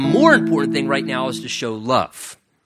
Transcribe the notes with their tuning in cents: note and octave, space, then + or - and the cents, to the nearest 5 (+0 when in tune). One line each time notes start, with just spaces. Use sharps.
E3 -5 A3 +10 E4 +0